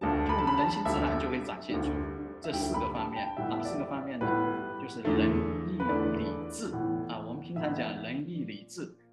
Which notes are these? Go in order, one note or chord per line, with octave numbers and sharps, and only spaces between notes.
D2 D3 G3 A5
B5
A5
B5
A5
D2 D3 G3 E5
D2 D3 G3
E5
D2 D3 G3 G5
B5
A5
G5
A2 G3 B3 E5
E5
D5
A2 G3 B3 B4
E2 D3 A3
B4
E2 D3 A3 D5
A2 E3 B3
A2 E3 B3 E5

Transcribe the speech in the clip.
就我们人心自然就会展现出这四个方面，哪四个方面呢？就是仁义礼智啊。我们平常讲仁义礼智，